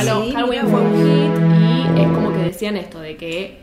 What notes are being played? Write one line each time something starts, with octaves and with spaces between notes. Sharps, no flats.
E3 G#3
F1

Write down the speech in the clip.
Sí, Halloween fue un hit y es como que decían esto de que